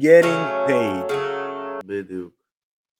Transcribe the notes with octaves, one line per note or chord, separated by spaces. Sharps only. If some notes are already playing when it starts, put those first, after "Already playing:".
C#3 F#3 A3 C#4
C#3 F#3 A3